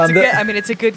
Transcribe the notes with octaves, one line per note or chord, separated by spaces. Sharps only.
G#6
C7
B6
G#6